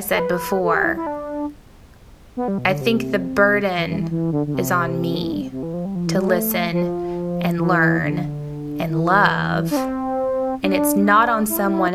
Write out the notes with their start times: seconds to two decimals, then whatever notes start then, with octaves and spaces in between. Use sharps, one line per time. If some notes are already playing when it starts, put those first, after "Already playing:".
0.14 A4
0.19 B4
0.63 A4
0.74 G4
0.84 E4
0.96 E4
1.07 D4
2.37 B3
2.48 G3
2.58 B2
2.69 D3
2.81 C3
3.78 E3
3.89 E3
4.00 E3
4.11 E3
4.32 D3
4.47 D3
4.54 C3
5.15 F3
5.24 E3
5.33 D3
5.41 C3
5.52 C3
5.63 E3
5.74 F3
5.85 G3
5.95 F3
6.07 E3
6.17 G3
6.28 A3
6.72 F3
7.58 E3
8.02 D3
8.89 E3
9.71 D4
9.76 C4
10.63 D4
11.49 E4
11.58 F4
11.66 E4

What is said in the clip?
said before, I think the burden is on me to listen and learn and love. And it's not on someone